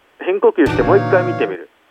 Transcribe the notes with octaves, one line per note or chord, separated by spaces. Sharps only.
A1 E2 E3 F#3 D4 D#4 F#5
A#2 D3 C#5 F5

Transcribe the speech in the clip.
深呼吸してもう一回見てみる、